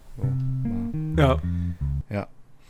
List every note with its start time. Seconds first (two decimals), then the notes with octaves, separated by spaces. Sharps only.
0.23 C3
0.65 A#3
0.94 D#3
1.14 D#2
1.43 F2
1.81 C#2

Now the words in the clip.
So, mal. Ja. Ja.